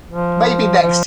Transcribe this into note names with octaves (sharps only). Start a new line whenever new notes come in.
F3
F3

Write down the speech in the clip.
maybe next